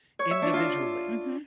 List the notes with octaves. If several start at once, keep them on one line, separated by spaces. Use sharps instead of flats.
C#5
E5
D4
F4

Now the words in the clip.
individually. Mm-hmm.